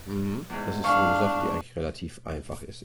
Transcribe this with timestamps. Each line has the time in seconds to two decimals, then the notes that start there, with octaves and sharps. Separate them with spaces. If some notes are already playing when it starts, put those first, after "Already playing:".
0.50 E2 G#2
0.84 D4 F5 C#6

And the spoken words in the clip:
Mhm. Das ist so eine Sache, die eigentlich relativ einfach ist.